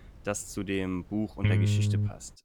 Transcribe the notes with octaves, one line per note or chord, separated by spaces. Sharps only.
G#2